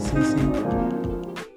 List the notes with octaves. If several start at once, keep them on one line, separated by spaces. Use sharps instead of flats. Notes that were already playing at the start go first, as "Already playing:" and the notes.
Already playing: A#1 G#2 G3
C4 D#4
D#4
G#1
D4
G#3
F3 A#3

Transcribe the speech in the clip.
sí, sí.